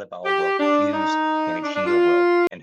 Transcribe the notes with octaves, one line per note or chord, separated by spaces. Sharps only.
G4
D4
D#4
D4
D4
F4